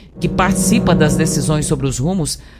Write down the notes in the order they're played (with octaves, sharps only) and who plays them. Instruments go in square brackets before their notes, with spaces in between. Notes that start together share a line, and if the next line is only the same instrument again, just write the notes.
[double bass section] B2 D#3 E3 F#3 G3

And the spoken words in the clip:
que participa das decisões sobre os rumos,